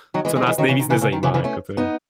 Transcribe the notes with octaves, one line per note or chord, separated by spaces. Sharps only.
D#3 F#3
E3 G#3
E3 G#3
F#3
E3 G#3
D#3 F#3
C#3 E3
D#3
C#3 E3
C#3
D#3
C#3 E3
C#3 E3
A3 C#4
B3 D#4